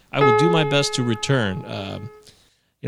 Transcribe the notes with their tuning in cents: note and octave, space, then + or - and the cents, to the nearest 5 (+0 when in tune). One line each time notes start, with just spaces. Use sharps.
G#4 +35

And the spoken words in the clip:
I will do my best to return." Um, you